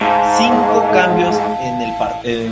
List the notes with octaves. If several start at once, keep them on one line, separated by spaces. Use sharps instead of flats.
G#2 F5 A5